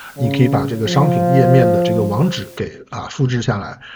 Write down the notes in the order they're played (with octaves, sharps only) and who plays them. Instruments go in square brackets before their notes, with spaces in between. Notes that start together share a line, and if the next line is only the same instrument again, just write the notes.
[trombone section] C#3
F3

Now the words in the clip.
你可以把这个商品页面的这个网址给啊复制下来，